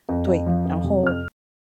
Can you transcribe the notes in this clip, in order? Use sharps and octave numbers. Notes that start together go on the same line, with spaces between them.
F2
F2
F3
F2
C3
F2 F6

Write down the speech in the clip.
对。然后